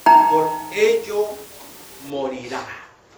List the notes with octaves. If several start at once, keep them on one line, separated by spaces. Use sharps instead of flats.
D#4 G5 A#5